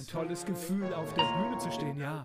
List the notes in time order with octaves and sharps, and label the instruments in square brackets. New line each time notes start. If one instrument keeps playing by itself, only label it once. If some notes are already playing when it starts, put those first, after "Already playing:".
[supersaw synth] F3
D#2 A2 C#5
[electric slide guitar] A#3 F4 A#5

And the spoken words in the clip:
Es tolles ein Gefühl, auf der. Bühne zu Und stehen, genau ja.